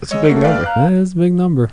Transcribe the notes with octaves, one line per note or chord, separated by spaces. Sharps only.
G#3 C#5 D#5 E6
A3 A#3 F#4
B4 D5 F5 G5
A#5 F#6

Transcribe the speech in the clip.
it's a big number. That's a big number.